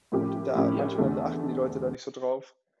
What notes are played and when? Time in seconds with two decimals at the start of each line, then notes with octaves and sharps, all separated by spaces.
0.12 A2 F3 C#4 G4 A#4
0.55 A2 F3 C#4 G4 A#4
0.98 E2 D3 A3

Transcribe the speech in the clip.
Und da Ja. manchmal achten die Leute da nicht so drauf.